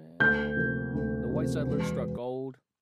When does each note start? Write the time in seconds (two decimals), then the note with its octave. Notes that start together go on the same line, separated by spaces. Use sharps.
0.20 D2 G6
0.57 C3 F3 A#3
0.94 D2
1.30 C3 F3 A#3
1.67 E1